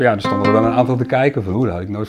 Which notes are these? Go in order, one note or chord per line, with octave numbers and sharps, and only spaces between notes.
C4
C4